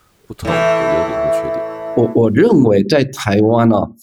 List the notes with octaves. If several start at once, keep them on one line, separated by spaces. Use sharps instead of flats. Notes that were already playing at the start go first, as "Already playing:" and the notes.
A2 E3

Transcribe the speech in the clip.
不同的优点或缺点？我我认为在台湾呢，